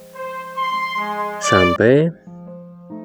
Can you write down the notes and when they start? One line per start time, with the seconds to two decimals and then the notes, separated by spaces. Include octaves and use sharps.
0.15 C5
0.57 C6
0.97 G#3
1.44 D5